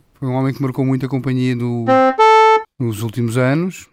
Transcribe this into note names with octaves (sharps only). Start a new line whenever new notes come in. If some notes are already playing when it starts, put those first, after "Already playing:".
C4
A4